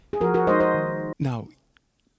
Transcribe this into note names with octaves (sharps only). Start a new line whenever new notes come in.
G#4
F3 F#4 A#4
F#4 A#4
G#3 D#4 C5 D#5
C5 D#5
D#3